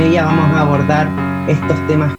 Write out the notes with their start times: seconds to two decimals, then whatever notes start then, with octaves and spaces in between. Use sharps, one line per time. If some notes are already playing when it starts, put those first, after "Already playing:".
Already playing: F#2 C#3
0.30 F#2
0.74 F#2
1.18 C#3
1.62 F#2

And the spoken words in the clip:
ella vamos a abordar estos temas